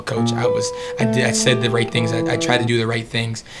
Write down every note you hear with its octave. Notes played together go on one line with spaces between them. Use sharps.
A#2
B4
A3
G4
E3
E3
B2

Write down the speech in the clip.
coach. I was I did I said the right things. I, I tried to do the right things,